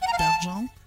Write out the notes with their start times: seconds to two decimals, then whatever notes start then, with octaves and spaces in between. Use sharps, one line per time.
0.02 F#5
0.07 A#5
0.13 F5
0.18 A5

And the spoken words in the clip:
d'argent,